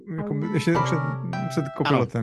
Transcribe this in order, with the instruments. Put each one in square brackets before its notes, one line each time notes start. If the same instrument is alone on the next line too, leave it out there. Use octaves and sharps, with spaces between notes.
[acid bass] G#3
[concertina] A4 B5
[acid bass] C3 [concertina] C#4 A#4 [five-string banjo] A4 D5 B5
[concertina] E5 [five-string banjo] G5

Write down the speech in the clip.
jako ještě před, před kopilotem.